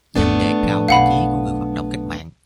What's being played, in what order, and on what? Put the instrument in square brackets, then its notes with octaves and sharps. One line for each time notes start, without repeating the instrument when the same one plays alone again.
[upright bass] G#1 E2 [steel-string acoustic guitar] A3 B3 D4
[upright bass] A2 F3
[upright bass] B1 F#2 [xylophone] F5 F#5 B5